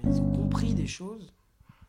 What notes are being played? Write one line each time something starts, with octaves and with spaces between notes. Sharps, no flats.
G1 C#4